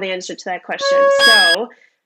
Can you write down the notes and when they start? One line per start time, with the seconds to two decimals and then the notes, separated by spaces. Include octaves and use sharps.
0.81 C#5
1.21 G#6